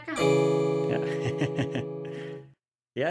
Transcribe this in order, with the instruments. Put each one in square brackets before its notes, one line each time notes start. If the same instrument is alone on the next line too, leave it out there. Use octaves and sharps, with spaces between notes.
[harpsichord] C#3 E3 D5 D6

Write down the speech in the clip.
geil. Ja. ja,